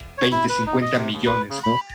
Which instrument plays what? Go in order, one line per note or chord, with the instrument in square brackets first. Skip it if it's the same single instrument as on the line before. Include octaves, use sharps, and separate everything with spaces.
[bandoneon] C#5
E4
B4
D#4
D#5
C3
D#2
B4
C#3
B5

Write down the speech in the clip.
20, 50 millones ¿no?